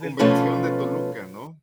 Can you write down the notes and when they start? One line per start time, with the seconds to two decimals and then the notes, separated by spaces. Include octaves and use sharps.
0.19 B2 F3 A3 C#4 F4 B4